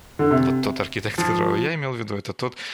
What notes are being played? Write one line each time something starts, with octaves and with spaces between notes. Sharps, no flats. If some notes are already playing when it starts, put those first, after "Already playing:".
D3
C3
F3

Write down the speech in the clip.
вот тот архитект, которого я имел в виду, это тот,